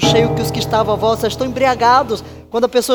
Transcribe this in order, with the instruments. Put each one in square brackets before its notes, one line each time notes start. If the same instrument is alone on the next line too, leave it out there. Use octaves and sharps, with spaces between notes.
[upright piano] E1 D3 D#3 E5 G#5 D7